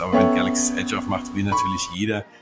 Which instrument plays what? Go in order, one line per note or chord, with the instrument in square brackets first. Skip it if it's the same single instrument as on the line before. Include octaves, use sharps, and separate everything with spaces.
[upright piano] B3 C#4 A4 C#5 E5 G5
B5 C#6